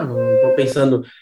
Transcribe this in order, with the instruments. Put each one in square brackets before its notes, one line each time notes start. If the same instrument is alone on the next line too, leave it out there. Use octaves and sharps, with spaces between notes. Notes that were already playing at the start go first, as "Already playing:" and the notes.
[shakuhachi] C5